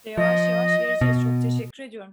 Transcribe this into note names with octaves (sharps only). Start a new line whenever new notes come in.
F3 D#5
B2